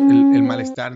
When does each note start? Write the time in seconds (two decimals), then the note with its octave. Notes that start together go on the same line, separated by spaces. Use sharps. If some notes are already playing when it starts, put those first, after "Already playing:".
Already playing: C#4
0.45 C4